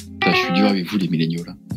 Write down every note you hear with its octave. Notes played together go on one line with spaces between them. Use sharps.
G4
F#4
C4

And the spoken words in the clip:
Je suis dur avec vous, les milléniaux.